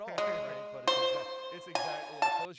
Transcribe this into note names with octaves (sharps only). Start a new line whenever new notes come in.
G#3
C5
G#5
A5